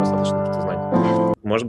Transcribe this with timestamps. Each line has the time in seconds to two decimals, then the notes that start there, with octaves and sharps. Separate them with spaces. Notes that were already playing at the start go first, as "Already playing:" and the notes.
Already playing: G2 D3 G3 D4
0.92 A2 F3 C4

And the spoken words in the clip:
остаточные какие-то знания. Может